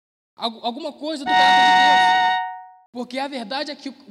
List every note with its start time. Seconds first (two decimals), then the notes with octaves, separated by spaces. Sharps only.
1.29 F#5 A#5